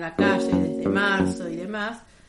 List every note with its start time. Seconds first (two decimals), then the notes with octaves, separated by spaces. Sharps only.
0.19 G2 A#3 C#4 F#4 A#4 C#5
0.52 F#2
0.86 G2
1.20 F#2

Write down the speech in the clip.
la calle desde marzo y demás,